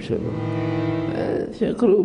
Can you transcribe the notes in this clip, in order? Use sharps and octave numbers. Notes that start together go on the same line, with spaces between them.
A2 D#3 E3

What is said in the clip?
שלו. שיקראו